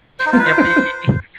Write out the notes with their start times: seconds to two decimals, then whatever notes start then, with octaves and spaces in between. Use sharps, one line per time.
0.19 C5
0.26 D#4
0.33 F4
0.39 B4
0.46 C5